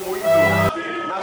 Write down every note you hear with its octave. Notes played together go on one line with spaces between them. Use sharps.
G2 E3 G3 E5